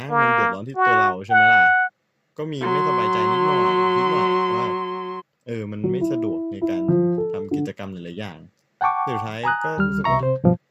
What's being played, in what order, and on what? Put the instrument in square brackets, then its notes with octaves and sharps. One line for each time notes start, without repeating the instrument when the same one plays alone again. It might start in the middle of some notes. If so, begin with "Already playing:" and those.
[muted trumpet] A#3
F#4
F#5
[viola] F#3 C6
[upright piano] F#3
E4
E4
F3
A4
D3
[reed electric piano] F#5 G5 A5 C#6 D6
G#5 A#5 D#6 F#6
D#2 G3 F6
C2 C3 E5 A#5 C#6
C3 C5
G2 B2 F3